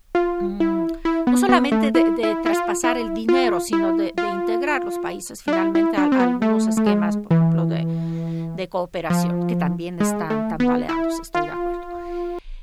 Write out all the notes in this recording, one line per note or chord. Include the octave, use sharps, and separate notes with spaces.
F4
E4
E4
B3
B3
A3
E4
E4
E4
F4
E4
F4
E4
F4
D4
E4
E4
D4
C4
B3
A3
A3
G#3
E3
F3
G#3
A3
B3
E4
F4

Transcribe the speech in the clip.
Mm, no solamente de, traspasar el dinero, sino de, integrar los países finalmente a, algunos esquemas, por ejemplo, de, cooperación, que también están tambaleándose, estoy de acuerdo.